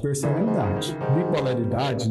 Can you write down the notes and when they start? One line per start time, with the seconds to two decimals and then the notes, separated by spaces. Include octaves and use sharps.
0.23 A#2 C#3 E3
0.31 G#2
0.38 G2
0.46 G#2
0.64 C#3
0.76 D#3
0.88 E3
1.01 G#2 D#3 G3
1.40 D#3 G3
1.70 G#2
1.78 G2